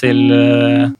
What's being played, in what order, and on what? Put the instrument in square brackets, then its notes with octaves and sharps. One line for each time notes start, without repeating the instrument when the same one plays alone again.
[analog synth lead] C#4